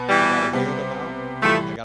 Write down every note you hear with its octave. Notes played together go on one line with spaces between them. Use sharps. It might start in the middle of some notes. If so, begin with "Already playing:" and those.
Already playing: B2 B3
E3 G3
C3 G3 B3
A2 E3 F3 G3 A3